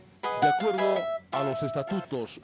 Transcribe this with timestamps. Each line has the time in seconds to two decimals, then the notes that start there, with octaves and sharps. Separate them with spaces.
0.23 G#4 B4 D#5 F#5
0.42 F#5
0.60 F5
0.78 G#4 B4 D#5 E5
0.96 E5
1.32 F4 A4 C5 E5
1.87 F4 A4 C5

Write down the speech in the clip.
De acuerdo a los estatutos